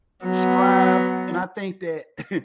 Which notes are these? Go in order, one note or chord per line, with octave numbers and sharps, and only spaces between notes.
F#3 B3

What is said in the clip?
strived, and I think that